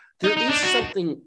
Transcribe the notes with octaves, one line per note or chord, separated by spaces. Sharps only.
D#4
D#4
D4
F#4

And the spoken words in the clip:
there is something.